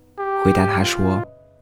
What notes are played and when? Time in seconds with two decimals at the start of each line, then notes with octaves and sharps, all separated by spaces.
0.19 G4
0.80 F4